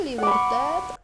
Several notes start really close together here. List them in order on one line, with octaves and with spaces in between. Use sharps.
F#5 D6 B5 C#6